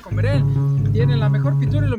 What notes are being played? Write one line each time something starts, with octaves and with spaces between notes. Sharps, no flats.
G#1
C#3
C#3
G#1
C#3
C#3
C#3
G#1